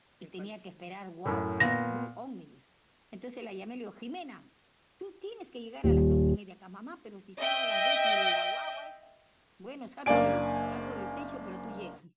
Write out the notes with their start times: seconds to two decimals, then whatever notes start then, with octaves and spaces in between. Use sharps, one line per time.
1.25 F#2 A2
1.60 A#2 B3 A#6
5.84 D#1
7.39 D#5 E5 G5
10.06 F#1 A#3 D4 D5 G#5 D7